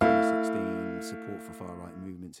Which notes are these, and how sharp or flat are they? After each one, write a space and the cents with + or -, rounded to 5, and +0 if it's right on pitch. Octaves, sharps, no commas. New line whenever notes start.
A3 +30 E4 +5 F5 +0